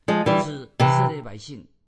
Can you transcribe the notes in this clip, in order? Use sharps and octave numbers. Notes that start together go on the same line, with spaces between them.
F3 G#3
E3 G3
C3 E3